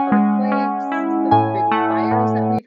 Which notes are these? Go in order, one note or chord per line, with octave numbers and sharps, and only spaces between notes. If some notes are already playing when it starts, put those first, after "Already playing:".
Already playing: C#4 F#5 G#5
G#3
C#4
E4
A2 G#5
A3 F#5
A2